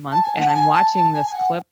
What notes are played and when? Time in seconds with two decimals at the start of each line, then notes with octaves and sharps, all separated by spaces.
0.11 A5
0.23 G#5
0.35 F#5
0.47 A5
0.54 G#5
0.73 A5
0.94 A5
1.13 G#5
1.27 G#5
1.33 F#5